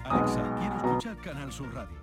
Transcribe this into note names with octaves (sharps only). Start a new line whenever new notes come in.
B1 B2 G#3 D#6
B2 F#3 A#5